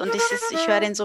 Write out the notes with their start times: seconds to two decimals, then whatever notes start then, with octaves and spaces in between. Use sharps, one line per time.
0.06 A#4
0.17 A#4
0.29 B4
0.41 A#4
0.52 E4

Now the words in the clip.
und ich, ich höre den so